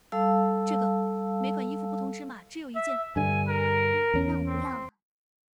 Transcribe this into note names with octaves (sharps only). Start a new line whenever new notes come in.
G3 A4 F5 A5 E6
E5
G2 D3 G#5
A#4
E2 C#4
C4